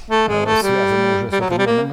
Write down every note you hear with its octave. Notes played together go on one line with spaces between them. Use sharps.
A3
G#3
A3
G3
G3
F#3
F3
G3
A#3